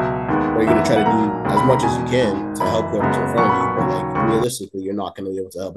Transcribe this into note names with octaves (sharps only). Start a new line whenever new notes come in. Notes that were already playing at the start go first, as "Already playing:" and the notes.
Already playing: C#2 B2 F#3 E5
D#2 D#3 G#3 B3
G#1 F#2 E3 B3 E5
E5
F#5
B1 A#2 F#3 A#3 A#5
D#2 C#3 G#3
B5
A#5
E1 E2 B2 G#5
G#1 G#2 D#3
F#1 F#2 E3 B5
F#1 F#2 C#3 G#3 B3
B1 A#2 F#3 B3 C#6
B5
C#6
D#2 C#3 F#3
D#2 C#3 G#3 C#6